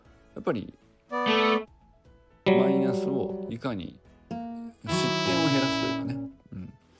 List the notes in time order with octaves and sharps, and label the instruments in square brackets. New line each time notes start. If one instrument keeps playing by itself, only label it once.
[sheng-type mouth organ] B3 D5
[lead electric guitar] A3
[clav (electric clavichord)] F#3 G3
[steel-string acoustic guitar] A#3
[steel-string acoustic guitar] D#3 F#3 [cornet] E4
[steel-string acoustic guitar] A#2 C#4